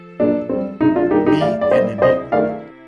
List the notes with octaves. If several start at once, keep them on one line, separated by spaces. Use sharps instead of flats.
A#2 D4
G3 C4
C3 D#4
D4 F4
D#3 G3 A#3 D#4 G4
D#4 G4
A2 D5 F5
D5
G3 A#3 C5 D#5
D5
C3 C5 D#5
D#3 A3 D5 F5